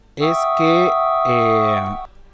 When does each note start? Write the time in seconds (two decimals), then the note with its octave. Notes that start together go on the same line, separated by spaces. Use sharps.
0.21 E5 F#5 G5 C#6 D#6 E6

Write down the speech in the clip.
es que eh,